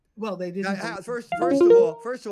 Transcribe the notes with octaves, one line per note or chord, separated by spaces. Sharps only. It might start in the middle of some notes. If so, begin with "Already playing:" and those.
F5
F4
C#4
F4
A#4